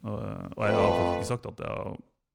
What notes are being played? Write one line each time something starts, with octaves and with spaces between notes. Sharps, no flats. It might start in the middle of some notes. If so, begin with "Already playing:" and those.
F2 A3 B4